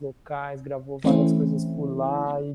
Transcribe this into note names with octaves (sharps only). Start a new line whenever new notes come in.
E3 A3 C4 C#4 E4